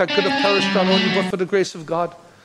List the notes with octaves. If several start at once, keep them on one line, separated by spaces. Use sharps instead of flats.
D4
C#4
C#4
D4
C#4
G3
F#3
G3
A3
F#3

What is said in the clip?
I could have perished on only but for the grace of God.